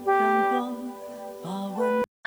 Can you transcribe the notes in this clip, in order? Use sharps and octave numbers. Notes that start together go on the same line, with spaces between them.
G4
B4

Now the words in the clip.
阳光把温。